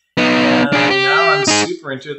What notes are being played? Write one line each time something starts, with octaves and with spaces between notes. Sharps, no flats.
B3 D#4
D4 G#4
G4
D#4 G#4